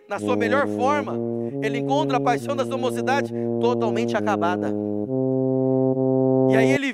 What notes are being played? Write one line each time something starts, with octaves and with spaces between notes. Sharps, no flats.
G#2
G#2
A#2
C#3
A#2
A#2
G#2
C3
C3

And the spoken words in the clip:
na sua melhor forma, ele encontra a paixão da sua mocidade totalmente acabada. E aí ele